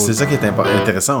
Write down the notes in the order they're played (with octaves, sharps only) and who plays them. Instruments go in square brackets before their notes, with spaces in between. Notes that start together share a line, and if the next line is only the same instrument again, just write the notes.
[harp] F#1 C2 B6
A2 A3 B3
[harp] D#4 F4 E5 [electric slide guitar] G4 B4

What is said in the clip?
C'est ça qui est intéressant.